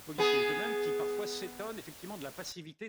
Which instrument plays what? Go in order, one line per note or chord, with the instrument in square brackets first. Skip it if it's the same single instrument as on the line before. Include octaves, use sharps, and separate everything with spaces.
[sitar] B3 G#4